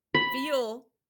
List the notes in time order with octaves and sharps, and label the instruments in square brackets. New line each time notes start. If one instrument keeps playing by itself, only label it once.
[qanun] B5